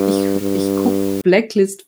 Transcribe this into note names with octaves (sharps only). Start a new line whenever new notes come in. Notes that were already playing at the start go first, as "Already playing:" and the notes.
Already playing: G2
G2